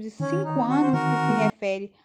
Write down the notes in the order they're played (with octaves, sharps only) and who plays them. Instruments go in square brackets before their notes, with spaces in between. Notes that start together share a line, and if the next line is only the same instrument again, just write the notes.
[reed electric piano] D#3 [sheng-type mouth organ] C#4
[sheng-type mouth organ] D#4
[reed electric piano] C4
[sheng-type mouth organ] F#4
C5
[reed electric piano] D#3 [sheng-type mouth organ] F#4 A#4
[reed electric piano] G#3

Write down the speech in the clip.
de cinco anos, que se refere